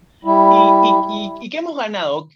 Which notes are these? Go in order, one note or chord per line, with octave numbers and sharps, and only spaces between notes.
G3 E4